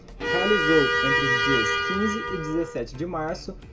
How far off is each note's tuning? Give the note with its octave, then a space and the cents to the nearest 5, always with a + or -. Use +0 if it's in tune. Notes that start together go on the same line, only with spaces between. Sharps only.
G4 +45 B4 -45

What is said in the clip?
realizou entre os dias 15 e 17 de março